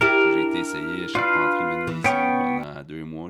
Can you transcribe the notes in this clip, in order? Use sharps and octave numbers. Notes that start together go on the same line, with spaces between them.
D4 E4 G4 A#4
D4 F4 B4 F5
E3
B3 C#4 G5 C#6